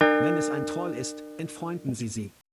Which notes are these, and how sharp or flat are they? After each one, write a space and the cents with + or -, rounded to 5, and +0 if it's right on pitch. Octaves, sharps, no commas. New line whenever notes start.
D4 +40 A#4 -25 G5 +40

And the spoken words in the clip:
Wenn es ein Troll ist, entfreunden Sie sie.